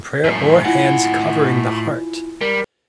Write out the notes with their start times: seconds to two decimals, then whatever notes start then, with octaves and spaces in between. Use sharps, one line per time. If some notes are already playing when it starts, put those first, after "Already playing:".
0.24 F#2 A2
0.65 A2 E4 F4 F#5 G#5
2.41 G3 A#4